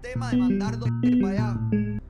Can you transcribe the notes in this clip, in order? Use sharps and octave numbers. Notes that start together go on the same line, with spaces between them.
A#2
B3
G3
A#2
A#2
B3
G3
A#2
A2
G#3